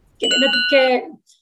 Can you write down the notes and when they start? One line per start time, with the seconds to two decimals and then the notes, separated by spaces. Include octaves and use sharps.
0.24 F#7
0.31 F#6 F7
0.53 F#6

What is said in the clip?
que, é,